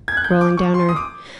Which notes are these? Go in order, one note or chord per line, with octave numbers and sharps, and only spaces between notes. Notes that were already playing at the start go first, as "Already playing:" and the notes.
G#6
F#6
G6
D6
C#6
C6
D#6
D6